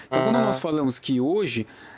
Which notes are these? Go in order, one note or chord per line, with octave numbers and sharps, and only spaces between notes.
C3
C3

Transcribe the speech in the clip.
Então, quando nós falamos que hoje